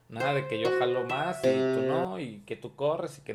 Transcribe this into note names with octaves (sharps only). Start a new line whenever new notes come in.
C5
F#4
E5
C3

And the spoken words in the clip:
Nada de que yo jalo más y tú no, y que tú corres y que